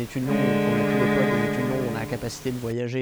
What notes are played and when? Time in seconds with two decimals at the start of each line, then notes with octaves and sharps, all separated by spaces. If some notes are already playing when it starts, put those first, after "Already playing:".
0.25 D3 G#3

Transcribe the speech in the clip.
études longues, donc on a tous les potes des études longues, on a la capacité de voyager